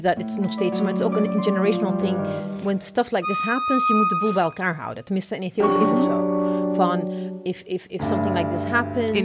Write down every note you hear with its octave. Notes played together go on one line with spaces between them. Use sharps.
A2
B5
D5
F#3
C#4
D5
C6
F3
G3
G2
D#3
D#6
F#3 D4 F#4 G4 C#6
D2 G2